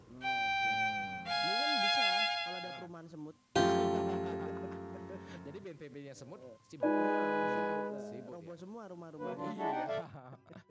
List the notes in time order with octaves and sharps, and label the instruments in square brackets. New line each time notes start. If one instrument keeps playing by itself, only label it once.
[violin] G5
F5 G#5
[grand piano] F#2 F3 A3 [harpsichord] F4 [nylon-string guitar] G4
[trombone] G#3 [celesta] D#4 F4 D5 [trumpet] B4 [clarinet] G#5
[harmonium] F#2 F#3 A#3 B4
D3 F#3 D4 F4
G#3 D4 E4 F#4 A4
D4 D#4 F#5 G5
A4 D5 E5 F5